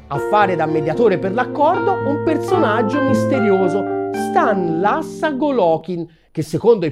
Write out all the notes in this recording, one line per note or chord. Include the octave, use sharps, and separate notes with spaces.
F4 A#4
A#2
F4
C4
A#2
C4
A2 A#4
A2
F4
G4
A2 A4
C4
C5
A2
G4 F5
D4
G4
A3 G5
G4
F3